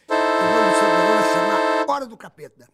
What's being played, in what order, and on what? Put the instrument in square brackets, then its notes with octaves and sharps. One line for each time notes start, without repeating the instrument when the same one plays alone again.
[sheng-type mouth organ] D#4 E4 A4 C5